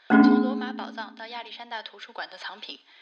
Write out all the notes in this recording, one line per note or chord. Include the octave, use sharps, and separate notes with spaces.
A3 B3 C#4 D4 G#4